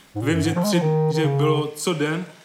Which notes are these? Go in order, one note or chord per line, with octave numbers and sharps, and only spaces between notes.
G#2
A#2
F#2
G#2
F3
G#3
F3
D#3
D#3
C#3